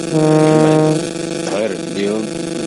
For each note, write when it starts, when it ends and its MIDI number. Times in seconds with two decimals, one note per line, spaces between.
0.14 0.96 51